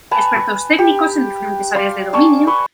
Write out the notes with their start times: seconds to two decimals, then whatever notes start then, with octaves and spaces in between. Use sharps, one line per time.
0.11 B4 G#5 A5
0.79 G4
1.75 D5 F5 C6
2.13 D5 G#5 A5 C#6
2.47 B4 C#6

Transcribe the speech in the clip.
expertos técnicos en diferentes áreas de dominio.